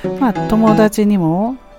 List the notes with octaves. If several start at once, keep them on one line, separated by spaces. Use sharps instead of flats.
F#3
E3
E3